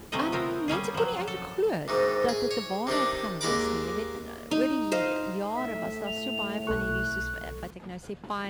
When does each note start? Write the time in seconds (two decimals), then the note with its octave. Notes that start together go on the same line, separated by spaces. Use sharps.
0.12 C3 E3 F#3 A3 C#4 D#5
0.32 B3 C4 A#4
0.68 G3 A#3 C#4 G#4
0.94 F3 F#3
1.27 A4
1.88 D2 G#2 D#3
2.29 G#4
2.51 C#5
2.87 C3 D#3 G3 D4
3.41 D#2 G#3 A#4 B5 D6
4.51 D#4
4.92 C5 D#5 F5
5.55 A2 A3 E5
6.06 F7
6.67 B1 A4 C#6 F#6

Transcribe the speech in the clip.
Um mense kon nie eintlik glo dat dit 'n waarheid gaan wees nie. Jy weet oor die jare was daar so baie van hierdie soos wat ek nou sê pie